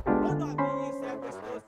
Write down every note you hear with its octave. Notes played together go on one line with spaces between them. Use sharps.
G#3 B3 D4 F4 G4 A4
D3
C#4 C5 B5 C6